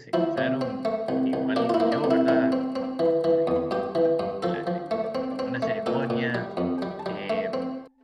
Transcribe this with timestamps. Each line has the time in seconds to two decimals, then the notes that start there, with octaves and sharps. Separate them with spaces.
0.13 F3 E4
0.38 C3
0.61 C4
0.85 A3
1.09 C2
1.33 C2
1.56 A#3 D4
1.69 F4
1.74 E4
1.80 A#3
1.92 D4
2.04 C2
2.11 E4
2.28 C2 E4
2.52 C4
2.76 C4
2.99 E3
3.24 E3
3.47 E2
3.71 G2 G4
3.95 E3
4.19 G2
4.43 F3 A4
4.67 F3
4.91 A3
5.15 C4
5.39 C4
5.62 A3
5.86 A#2 A4
6.10 A#2
6.35 G3
6.57 F2
6.82 G3
7.06 G3
7.30 A3
7.53 C4